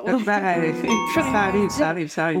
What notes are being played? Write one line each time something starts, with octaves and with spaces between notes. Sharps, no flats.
F3 B3
A#5 C#6 C#7
D1 A#1 D#2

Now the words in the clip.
Euh. Et plus rien ça arrive, ça arrive, ça On arrive.